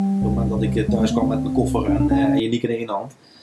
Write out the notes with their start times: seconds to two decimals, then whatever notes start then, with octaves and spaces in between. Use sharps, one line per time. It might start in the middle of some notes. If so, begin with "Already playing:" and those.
Already playing: G3
0.21 C#2 C3
0.55 C#2 C3
0.88 D#2 D3 G#3
1.00 A3
1.11 A#3
1.21 D#2 D3 C4
1.55 C2 B2
1.88 C2 B2 D4
2.00 D4
2.11 C#4
2.23 C#3